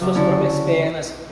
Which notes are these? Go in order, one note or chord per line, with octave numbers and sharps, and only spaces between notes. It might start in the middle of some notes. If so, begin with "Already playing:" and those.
Already playing: F#2 C#3
D3 C#4 E4